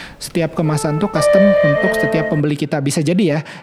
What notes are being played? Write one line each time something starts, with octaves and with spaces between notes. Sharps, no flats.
A4
C5 D5 D#5
A3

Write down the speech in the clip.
setiap kemasan tuh custom untuk setiap pembeli kita bisa jadi ya.